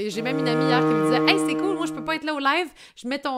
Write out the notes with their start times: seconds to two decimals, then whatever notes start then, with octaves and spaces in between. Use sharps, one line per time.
0.17 D#3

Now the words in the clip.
J'ai même une amie hier qui me disait Hey, c'est cool, moi, je peux pas être là au live, je mets